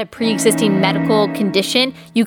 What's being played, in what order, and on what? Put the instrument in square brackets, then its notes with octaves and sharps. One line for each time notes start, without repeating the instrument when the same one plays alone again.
[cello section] E3 A3 A#3 C#4 D#4 E5